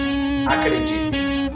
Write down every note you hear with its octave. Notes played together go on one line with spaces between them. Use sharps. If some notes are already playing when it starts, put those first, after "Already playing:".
Already playing: C#4
D#4
C#4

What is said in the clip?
Acreditem,